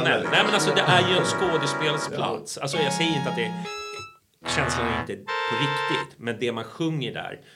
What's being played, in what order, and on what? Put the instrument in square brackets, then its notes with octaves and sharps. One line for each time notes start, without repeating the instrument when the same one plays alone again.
[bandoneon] G3 B3 C#4 E4 F#4 A#4
[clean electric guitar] F3 G#3 C#5 [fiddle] G#5 A#5
[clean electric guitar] G#4 [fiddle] E6
[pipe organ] E2 B2
A4 A#4 C5 A5